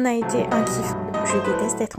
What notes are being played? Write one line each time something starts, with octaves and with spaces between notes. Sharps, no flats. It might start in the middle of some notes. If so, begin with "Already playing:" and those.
C2 C3 F#3 A3
C2 B2 G3 D#5
G2 F#3 A3
G2 F#3 A3 D#5
C5
A2 F#3 A3 B4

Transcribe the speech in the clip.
n'a été un kiff. Je déteste être